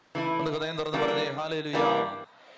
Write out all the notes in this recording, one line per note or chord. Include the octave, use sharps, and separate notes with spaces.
E3 A3 E4
E3 G3 A#3 D4
E3 G3 A#3 D4